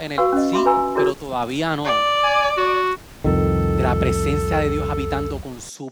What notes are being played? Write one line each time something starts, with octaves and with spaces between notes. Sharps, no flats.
F#4 B4 F5 F#5 C#6 E6
C#4 D#5
F4 F#4 E5 C6 D6
B4 G#5 A#5 E6
E4 F#4 G#4 A#4 C#5
D5
G#5
F#4
C2 F2 D#3 A4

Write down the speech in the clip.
en el sí, pero todavía no. De la presencia de Dios habitando con su